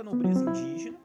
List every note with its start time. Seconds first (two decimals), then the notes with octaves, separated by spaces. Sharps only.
0.13 B3
0.24 F#3
0.36 C4
0.47 E4